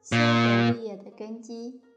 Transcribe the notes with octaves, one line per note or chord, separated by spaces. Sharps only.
A#2